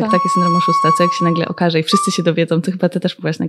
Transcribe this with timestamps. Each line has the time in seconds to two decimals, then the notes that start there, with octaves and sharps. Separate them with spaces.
0.08 C#6
1.92 D6